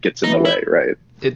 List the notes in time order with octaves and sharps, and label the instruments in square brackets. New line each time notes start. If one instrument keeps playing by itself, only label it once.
[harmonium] E3 [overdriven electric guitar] D#4
[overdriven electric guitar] E4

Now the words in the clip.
gets in the way, right? It